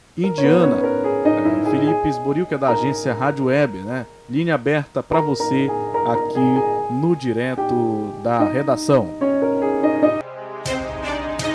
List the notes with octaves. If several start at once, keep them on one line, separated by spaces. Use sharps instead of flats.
A#4
C#5
B3 B4
C#4 C#5
B4
A#4
G#4
D#4 D#5
E4 E5
G#4 G#5
G#4 G#5
A#4 A#5
A#4 A#5
A#4 A#5
G#4 G#5
A#4 A#5
A#4 A#5
G#4 G#5
G#4 G#5
G4 G5
D#4 D#5
C#4 C#5
A#4
G#4
D#4 D#5
D#4 D#5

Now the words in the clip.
indiana. É, o Felipe Esboril, que é da agência Rádio Web, né? Linha aberta para você aqui no direto da redação.